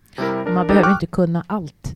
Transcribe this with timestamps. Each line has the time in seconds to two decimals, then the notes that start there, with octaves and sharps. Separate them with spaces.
0.18 C3 G3 E4 A#4
0.46 D4 A#4
0.69 D4 D#4 G4 A4 B4
0.83 G5 C#6 D6 F6 F#6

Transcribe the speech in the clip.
Och man behöver inte kunna allt.